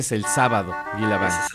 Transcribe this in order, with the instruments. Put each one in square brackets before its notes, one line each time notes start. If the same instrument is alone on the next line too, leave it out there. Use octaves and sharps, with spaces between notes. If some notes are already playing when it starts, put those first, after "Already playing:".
[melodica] D4 F#4
D4 F#4
D#4 G4
D4 F#4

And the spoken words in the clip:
es el sábado, Gila Band. Ese es